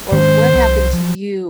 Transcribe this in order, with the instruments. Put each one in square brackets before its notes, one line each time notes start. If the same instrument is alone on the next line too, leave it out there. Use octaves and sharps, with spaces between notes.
[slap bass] G#2 D#3 G#3 C#4 [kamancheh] C5
[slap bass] C2 C3 F3
F3